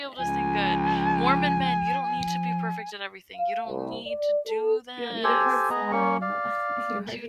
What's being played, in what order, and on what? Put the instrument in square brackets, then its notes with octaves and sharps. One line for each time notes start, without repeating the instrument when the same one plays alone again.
[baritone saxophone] C#2 [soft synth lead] F3 [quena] G#5
[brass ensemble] F5
C2
D5
A4
[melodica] G4 A4 C5 G#5
B3 G#4 D#5 A#5
A#3 C#4 C#6
D5 F5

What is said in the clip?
able to sing good. Mormon men, you don't need to be perfect at everything. You don't need to do that. you don't need to perform. You, You